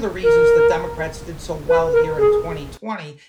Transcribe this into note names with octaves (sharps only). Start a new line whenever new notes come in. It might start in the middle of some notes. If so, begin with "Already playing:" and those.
A#4
B4
A#4
G#4